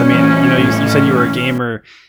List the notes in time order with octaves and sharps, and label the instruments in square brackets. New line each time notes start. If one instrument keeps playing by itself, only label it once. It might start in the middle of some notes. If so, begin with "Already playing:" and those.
Already playing: [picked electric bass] G3 [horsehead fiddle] C#4
[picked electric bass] E3
A2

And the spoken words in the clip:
I mean, you know, you you said you were a gamer